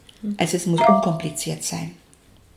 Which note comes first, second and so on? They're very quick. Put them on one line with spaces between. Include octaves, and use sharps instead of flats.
A#5 E5 F5 D6